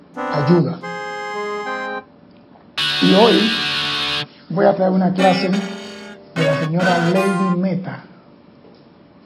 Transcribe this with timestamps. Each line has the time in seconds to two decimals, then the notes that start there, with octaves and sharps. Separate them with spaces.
0.16 B3 C4 D4
0.83 G#4 C5 C6
1.34 G#3
1.66 G#3 C4 G5
2.79 D3 F#4
5.18 G3 C4 D5
5.53 G#3
6.36 B2 A4 C#5
6.79 A#2 A3 B3
7.15 F4 G4